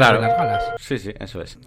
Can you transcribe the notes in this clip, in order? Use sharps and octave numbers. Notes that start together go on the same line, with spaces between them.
A#4
F5
A#4
A#4